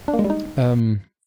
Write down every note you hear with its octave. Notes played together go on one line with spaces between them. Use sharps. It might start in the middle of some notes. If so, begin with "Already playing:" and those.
D4
A#3
G#3
G3
D#4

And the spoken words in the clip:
Ähm,